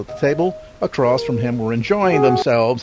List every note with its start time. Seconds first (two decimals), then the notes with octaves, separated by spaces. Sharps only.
0.08 D#5
1.05 A#4
2.03 F#4
2.13 G#4
2.23 F#4